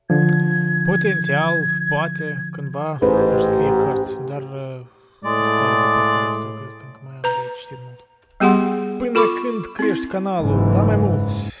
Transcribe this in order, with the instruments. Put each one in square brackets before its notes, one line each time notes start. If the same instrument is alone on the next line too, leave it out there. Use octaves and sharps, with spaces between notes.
[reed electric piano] D3 F3 [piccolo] G#6
[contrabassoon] A1 [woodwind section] G#2 [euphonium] G4 [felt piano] B4
[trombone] A2 [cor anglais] G#3 [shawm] D5
[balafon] B4 A#5
G3 B3 G4 G#4 F#5 C6
F4 A4 B5 C#6 D6
C4 E4
[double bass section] F#1 G#2 E3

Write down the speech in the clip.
Potențial, poate, cândva aș scrie cărți, dar stare departe de asta, eu cred că încă mai am de citit mult. Până când crești canalul la mai mulți.